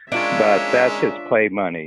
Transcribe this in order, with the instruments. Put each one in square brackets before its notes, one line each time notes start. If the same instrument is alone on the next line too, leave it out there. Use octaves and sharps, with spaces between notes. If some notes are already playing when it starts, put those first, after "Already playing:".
[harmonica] G#3 C#4 A#4 [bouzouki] D4 F4 C#5 [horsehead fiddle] E5